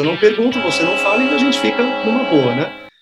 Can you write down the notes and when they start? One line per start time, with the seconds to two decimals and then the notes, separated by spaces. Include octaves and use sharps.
0.04 G3
0.52 G#2 C4 C#4 E4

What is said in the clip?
Eu não pergunto, você não fala e a gente fica numa boa, né?